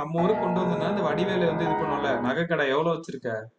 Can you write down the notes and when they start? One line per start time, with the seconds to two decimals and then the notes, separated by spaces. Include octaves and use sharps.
0.18 B2 E5 G#5
0.37 A#3
0.56 C#2
0.74 B2
0.93 B2
1.11 C#2
1.29 C#2
1.48 C#2
1.66 D#4 F#5 A#5
1.85 D#4
1.91 G#5 B5
2.03 A#2